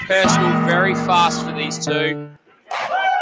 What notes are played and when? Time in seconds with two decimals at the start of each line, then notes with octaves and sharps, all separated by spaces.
0.24 C#2 A#2 E3 A#4 D#6
1.87 D3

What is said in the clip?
personal, very fast for these two.